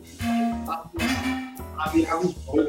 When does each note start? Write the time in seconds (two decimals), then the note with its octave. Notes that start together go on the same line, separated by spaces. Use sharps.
0.20 A#3
1.00 A#3
1.08 C4
1.23 C4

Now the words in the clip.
Aí começava a virar os olhos,